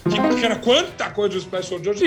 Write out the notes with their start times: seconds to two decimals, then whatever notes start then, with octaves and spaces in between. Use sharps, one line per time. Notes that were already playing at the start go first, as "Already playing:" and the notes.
0.06 F3
0.12 G#3
0.18 C4
0.24 D#4
0.30 B3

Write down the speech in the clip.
Que, era quanta coisa do Splash Show de hoje?